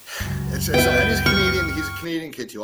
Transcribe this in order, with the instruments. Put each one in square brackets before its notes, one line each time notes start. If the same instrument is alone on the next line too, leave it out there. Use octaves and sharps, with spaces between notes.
[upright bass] C#2 F#2
[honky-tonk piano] B3 E4 [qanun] G5
[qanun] C#6 [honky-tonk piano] F6